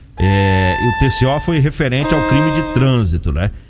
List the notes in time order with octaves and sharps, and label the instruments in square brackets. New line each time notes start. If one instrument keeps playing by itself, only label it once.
[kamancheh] A5
D#4 C5